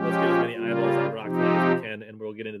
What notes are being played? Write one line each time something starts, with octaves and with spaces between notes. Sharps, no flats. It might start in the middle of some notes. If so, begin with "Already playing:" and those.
Already playing: F3 G#3 C#4 G4
C#3 G3 A#3 F4
C3 F3 C4 D#4 G4